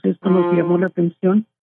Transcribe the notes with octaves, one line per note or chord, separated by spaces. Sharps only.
F3